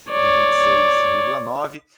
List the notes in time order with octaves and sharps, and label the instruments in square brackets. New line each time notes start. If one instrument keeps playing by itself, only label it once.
[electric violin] C#5 D5